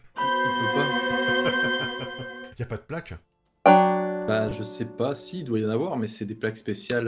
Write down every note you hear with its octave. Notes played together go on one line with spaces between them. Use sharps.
B3 F#4 C5 B5 G6
F#3 D4 G5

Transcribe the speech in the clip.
Il, il peut pas. Il y a pas de plaque? Bah, je sais pas si, il doit y en avoir, mais c'est des plaques spéciales